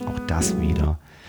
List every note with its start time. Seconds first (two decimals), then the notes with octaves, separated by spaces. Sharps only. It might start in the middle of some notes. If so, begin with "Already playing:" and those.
Already playing: G#2 B3
0.39 A1 G#2 F#3 A3